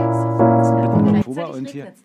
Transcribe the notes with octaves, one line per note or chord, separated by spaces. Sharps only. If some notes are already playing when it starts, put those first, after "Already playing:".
Already playing: A#2 A#3 C#4 E4
A#2 A#3 C#4 E4
G#2 E3 G#3